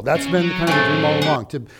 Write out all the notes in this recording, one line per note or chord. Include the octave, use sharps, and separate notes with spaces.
C#3
F#3
C#3 F#3 A3 C4
G4 G#4 F#5